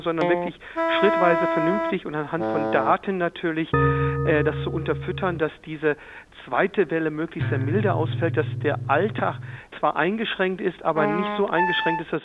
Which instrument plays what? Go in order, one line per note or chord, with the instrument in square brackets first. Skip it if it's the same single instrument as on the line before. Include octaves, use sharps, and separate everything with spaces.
[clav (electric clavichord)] F3
[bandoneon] E4
A2
[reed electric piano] D#2 C#3 A#4 D#6 A6
[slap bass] A2 C3
[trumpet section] G#3
A5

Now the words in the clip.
sondern wirklich schrittweise vernünftig und anhand von Daten natürlich äh, das zu unterfüttern, dass diese zweite Welle möglichst sehr milde ausfällt, dass der Alltag zwar eingeschränkt ist, aber nicht so eingeschränkt ist, dass